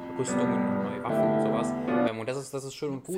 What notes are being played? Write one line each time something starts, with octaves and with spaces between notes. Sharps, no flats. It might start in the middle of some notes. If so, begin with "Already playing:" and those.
Already playing: F2
C3 G3 B3
G2
D3 A3 E4 G4
E2
B2 B3 D4 F4